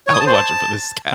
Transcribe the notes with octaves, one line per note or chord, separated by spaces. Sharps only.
C#5
D#6
A5
C5
A5